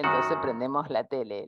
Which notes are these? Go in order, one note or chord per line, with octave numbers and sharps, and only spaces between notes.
F#2 D#3 F#3 F#4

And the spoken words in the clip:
Entonces prendemos la tele.